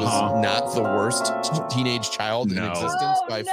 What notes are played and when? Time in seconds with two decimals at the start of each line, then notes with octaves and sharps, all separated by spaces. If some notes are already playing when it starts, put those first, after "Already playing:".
Already playing: F3 A#3 F#5
0.12 C#3
0.30 C#3
0.47 B3
0.65 F#3
0.78 E5
0.84 C4 F5
1.02 A#2
1.20 A3 E5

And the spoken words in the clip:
was not the worst t- teenage child in existence Oh, by no.